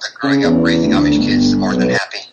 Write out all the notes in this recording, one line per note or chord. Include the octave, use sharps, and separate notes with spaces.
C#3
E2
D2
G1
B1